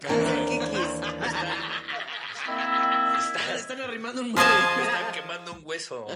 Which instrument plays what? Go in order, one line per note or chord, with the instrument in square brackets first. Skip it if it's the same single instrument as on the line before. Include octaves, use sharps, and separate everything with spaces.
[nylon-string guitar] D#2 E3 C4 D4 A#4
[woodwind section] D#3 A#3 C4 E4
[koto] F3 G#4 D#5 G#5 A5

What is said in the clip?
De kikis. Están, están arrimando un mueble. Están quemando un hueso.